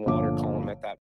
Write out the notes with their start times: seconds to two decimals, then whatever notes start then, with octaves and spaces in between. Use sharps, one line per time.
0.06 G1 A#2 D3 F3 D6